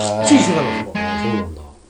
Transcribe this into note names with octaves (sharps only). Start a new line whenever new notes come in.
A2 D4
G#3 G#5